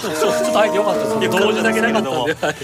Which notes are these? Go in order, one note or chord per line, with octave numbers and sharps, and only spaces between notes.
D#3
A#3
C6
A#5
D#5
A2
A3
F#3
A2
E5